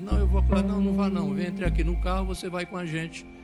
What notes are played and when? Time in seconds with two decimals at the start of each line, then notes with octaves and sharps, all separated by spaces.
0.12 B1
0.52 G3
1.65 G#1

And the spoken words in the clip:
Não, eu vou lá. Não, não vá não. Vem entre aqui no carro, você vai com a gente